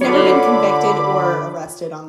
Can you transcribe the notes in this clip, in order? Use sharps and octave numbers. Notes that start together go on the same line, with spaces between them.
D3 F4 C#5 B5 D6